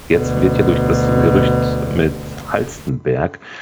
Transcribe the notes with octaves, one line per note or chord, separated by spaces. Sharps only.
D2 B2